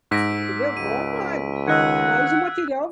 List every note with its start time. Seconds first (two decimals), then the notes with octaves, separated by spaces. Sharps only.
0.11 G#2 E6 A#6 B6 D7
0.77 C#2 D#7
1.67 D#3 D#5 F#5 E6 F#6 G#6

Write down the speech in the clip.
Sim. Entendeu? Maior malho. Mas o material